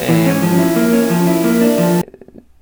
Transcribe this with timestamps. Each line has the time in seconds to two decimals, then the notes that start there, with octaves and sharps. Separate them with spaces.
0.09 E3
0.26 C#4
0.42 F3
0.59 E4
0.76 A#3
0.93 C#4
1.10 F3
1.27 E4
1.44 A#3
1.61 D4
1.78 F3